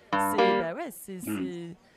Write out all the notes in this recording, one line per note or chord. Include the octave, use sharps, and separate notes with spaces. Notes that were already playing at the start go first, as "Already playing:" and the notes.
G2
G3 A#3